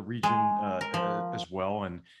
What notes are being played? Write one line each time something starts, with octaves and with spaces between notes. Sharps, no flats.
G#3
A#4
F3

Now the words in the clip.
region uh, as well, and